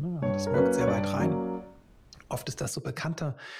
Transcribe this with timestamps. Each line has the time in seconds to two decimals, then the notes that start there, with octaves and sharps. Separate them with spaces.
0.22 G2 C#5
0.47 A#4
0.54 F#3 A#3 C#4 B4
0.80 C#5
0.87 G2 D5
1.20 F#3 A#3 C#4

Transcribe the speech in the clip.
Ne? Also das wirkt sehr weit rein. Oft ist das so bekannter.